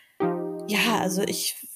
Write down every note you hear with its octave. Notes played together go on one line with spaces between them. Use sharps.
F3 D#4 G4